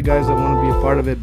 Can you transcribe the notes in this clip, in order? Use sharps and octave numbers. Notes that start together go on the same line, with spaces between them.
B3 F4 A4 A5
A4 A5
F3 A5
B5
A4 A5
G#3 B3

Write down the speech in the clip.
guys that want to be a part of it.